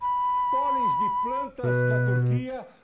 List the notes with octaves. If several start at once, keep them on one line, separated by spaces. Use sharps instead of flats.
B5
B2 B4